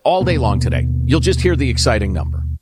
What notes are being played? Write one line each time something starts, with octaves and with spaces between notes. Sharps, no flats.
D#2 B2 A#3